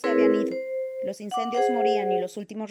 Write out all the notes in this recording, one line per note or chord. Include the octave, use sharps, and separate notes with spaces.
C4 E4 G#4 A#4 B4 C#5
C5
F#5 D6
G#4 C5 F#5